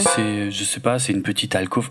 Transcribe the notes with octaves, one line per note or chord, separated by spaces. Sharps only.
B4 C5 F5 G#5 D6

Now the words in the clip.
c'est, je sais pas, c'est une petite alcôve.